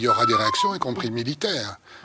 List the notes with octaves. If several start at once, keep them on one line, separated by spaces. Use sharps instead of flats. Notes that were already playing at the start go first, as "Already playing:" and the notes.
E6
E6
D6
C6
B5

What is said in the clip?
y aura des réactions, y compris militaires.